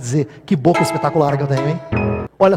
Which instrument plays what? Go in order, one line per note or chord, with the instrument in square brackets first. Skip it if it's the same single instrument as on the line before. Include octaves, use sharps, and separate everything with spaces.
[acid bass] E4 [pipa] G#4 A4 E5
[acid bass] C#3
[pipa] E4
[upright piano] E1 G#3 D#7 [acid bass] A2